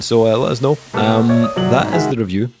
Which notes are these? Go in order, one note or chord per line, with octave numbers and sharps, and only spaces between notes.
B2 A3 A#3 G4 A4 F6
C#5 D5 E5 G#6
D#6
C3 F#3 D5 F#7
G#2
D#3 G#3 F#4 E5 G#5 B6